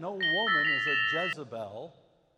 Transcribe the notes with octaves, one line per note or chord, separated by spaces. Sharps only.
A#6 G7
E6 A6 B6
B6 F7
E7